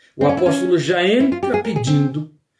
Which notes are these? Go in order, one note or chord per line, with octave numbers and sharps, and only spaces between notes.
C4
C#4
E4
C#4
E4
F4
G4
G#4
A#4
G#4
C4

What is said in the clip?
o apóstolo já entra pedindo